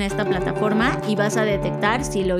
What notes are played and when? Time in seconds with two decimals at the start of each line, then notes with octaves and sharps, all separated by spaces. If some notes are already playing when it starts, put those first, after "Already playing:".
0.10 D3 G4
0.25 D3 F#4
0.40 D3 G4
0.56 E2 G4
0.70 E2
0.87 D3
1.01 D3
1.16 D3
1.32 D3 F#4
1.47 D3
1.62 D2
1.78 D2
1.93 D3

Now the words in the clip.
a esta plataforma y vas a detectar si lo